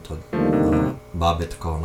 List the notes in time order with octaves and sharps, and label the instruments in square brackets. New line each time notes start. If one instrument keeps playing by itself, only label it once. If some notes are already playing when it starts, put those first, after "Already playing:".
[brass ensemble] D#2 D3 G3 A#3 D#4 [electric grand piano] F3 A3
[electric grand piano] A2 C3
A2 C3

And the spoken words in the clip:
to uh, bábetko